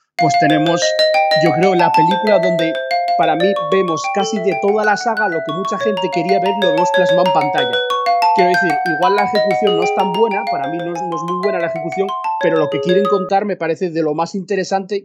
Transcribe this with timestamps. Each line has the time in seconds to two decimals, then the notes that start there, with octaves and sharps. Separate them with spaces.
0.19 F5
0.34 F5
0.50 C5
0.66 C5
0.82 D#5
0.99 D#5
1.14 G5
1.31 D#5
1.46 F#5
1.63 F#5
1.79 A5
1.94 A5
2.11 C5
2.27 E5
2.43 E5
2.59 C5
2.75 C5
2.91 F5
3.08 F5
3.23 C5
3.40 D5
3.56 C#6
3.72 C#6
3.88 C#6
4.04 G5
4.20 A4
4.36 E5
4.52 G5
4.68 F#5
4.84 F#6
5.01 F#5
5.17 F#6
5.32 E5
5.49 C#6
5.65 C#6
5.81 C#5
5.97 A#5
6.13 F5
6.29 F5
6.46 A#5
6.62 C#5
6.78 A5
6.94 C#5
7.09 C#5
7.26 A#5
7.41 F#5
7.58 B4
7.73 B4
7.90 C#6
8.06 F5
8.22 A5
8.39 F5
8.54 G6
8.70 F#5
8.86 G6
9.03 B5
9.18 F#5
9.35 D#5
9.51 F#5
9.67 G#4
9.82 G5
10.00 A#5
10.14 A#5
10.31 G5
10.47 F5
10.64 C5
10.80 C5
10.95 G#5
11.12 C6
11.28 C6
11.43 E5
11.60 E5
11.76 F#5
11.92 F#5
12.09 C6
12.24 A5
12.41 C#5
12.56 C#5
12.72 G#4
12.89 C#5
13.05 D#6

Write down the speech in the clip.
pues tenemos yo creo, la película donde para mí vemos casi de toda la saga lo que mucha gente quería ver, lo vemos plasmado en pantalla. Quiero decir, igual la ejecución no es tan buena, para mí no es, no es, muy buena la ejecución, pero lo que quieren contar me parece de lo más interesante